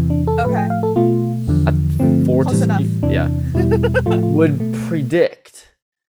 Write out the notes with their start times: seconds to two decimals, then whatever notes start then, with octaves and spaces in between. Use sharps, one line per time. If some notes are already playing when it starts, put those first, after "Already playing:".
Already playing: E2 C3 E3
0.10 D4
0.27 A4
0.45 A2 F3 A3 B4
0.57 G5
0.70 F5
0.83 A4
0.96 B2 A3 F4
1.48 E2 D3 F3
1.99 G2 D3 F3 A3 C4
2.51 A2 E3 G3
3.03 E2 C3 E3 D4
3.54 E2 B2 G3 E4
4.06 A2 F3 A3 F4
4.23 F4
4.58 B2 A3